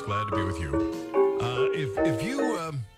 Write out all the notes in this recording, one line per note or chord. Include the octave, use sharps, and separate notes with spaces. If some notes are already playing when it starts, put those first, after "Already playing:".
Already playing: C#4 G#4 B4
C#6 E6
E4 G#4 C#5 B5 D#6
E4 G#4 C#5
C#4 G4 C#5 G#5 B5
G4 B4
E4 A#4 C#5 D#5 G5
D#4 A#4 C#5 E5